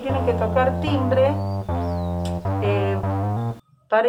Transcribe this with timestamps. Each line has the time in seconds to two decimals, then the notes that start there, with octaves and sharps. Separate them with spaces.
0.09 G2
0.15 F2
0.87 G#2
0.92 G2
1.69 F2
2.45 G2
2.64 G#2
2.84 G2
3.03 G2
3.23 G#2
3.36 A#2